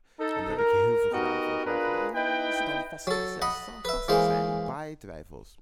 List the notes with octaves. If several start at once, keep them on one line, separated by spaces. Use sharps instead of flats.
D#4 A4
A#4
B3 D#4 F#4 G4 A#4 D#5
D4 F4 G#4 A#4 B4
D#4 E4 B4 D#5 G5
F#3 A4
D#5 F#5 B5
B4 E5
E3 G#3 A#3 C5